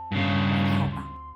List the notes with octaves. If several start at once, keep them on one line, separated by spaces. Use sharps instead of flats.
G2 C#3